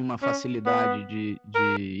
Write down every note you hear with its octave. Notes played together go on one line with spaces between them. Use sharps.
C#4
B3
A#4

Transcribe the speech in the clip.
uma facilidade de, de